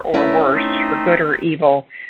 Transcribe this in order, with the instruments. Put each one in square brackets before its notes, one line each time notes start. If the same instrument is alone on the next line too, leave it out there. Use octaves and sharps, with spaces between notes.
[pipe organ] A3 A#4 [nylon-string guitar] C#4 E4 B4
[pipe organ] A3 C4 D#4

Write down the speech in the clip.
or worse, for good or evil,